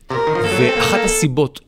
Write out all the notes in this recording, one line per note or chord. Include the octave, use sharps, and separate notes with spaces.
C3 A#4
D#3
F3
A#3 A4
F#3
A3
C4
A#3
A#3